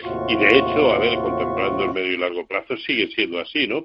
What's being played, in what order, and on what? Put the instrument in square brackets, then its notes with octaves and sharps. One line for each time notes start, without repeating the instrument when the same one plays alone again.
[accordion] D#2 A2 C3 F4 F#4 C#6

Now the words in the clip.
y, de hecho, a ver, contemplando el medio y largo plazo, sigue siendo así, ¿no?